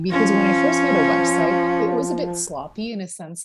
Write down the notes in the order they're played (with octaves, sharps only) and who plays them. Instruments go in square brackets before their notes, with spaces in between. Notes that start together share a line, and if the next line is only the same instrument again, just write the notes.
[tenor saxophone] F3 [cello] C#4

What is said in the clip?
because when I first made a website, it was a bit sloppy in a sense